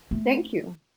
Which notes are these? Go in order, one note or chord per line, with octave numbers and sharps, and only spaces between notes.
A3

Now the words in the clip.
Thank you.